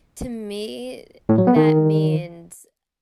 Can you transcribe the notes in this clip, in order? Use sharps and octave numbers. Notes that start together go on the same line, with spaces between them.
A2
F#3
B3
D#3